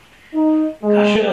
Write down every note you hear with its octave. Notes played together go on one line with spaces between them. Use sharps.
D#4
G#3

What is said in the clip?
כאשר